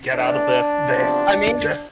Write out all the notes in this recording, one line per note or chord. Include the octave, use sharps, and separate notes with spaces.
A2 E3 B3 D4
E2 C3 F3 B3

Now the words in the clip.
get out of this? This. I mean- this